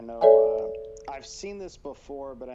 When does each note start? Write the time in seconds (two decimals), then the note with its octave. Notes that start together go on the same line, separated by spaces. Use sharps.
0.21 A4 C#5 D5 E5 G#5